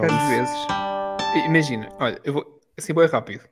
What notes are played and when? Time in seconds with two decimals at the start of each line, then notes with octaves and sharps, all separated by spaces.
0.09 D4
0.69 G3
1.19 A5